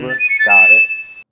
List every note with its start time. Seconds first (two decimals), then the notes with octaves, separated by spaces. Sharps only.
0.09 A6
0.19 D#7
0.29 C#7
0.39 A6
0.49 E7